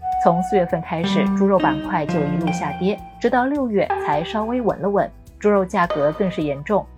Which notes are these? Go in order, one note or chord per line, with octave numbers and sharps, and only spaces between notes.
F#5
G3
D#4
F3
G5
G4
D#5